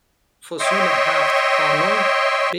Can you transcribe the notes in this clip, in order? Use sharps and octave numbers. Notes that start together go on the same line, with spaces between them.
C#5 D#5 E5 G5 C6 C#6